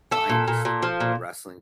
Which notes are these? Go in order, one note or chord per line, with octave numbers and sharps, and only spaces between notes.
A3 A4
A#2
A#2
A#2
F3
A#2